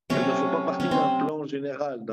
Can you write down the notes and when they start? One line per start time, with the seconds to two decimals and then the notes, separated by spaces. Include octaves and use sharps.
0.10 C3 F#3 A3 C#4
0.80 C#4
0.91 C4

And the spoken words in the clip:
elles ne font pas partie d'un plan général.